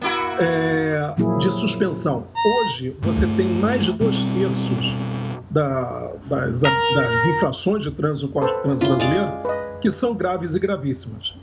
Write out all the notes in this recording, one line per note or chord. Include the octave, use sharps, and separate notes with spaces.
A#3 E4 F#4
A#2 F3 F#3 A#3 E4 G#4
A#5
G2 A3
B2 G3 A3 C4
A#4
A4 B4 C5
C#4 E4 F4 C6
G#3 D5 F5
B4 D#5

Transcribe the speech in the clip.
é, de suspensão. Hoje, você tem mais de dois terços da, das, das infrações de trânsito no Código de Trânsito Brasileiro que são graves e gravíssimas.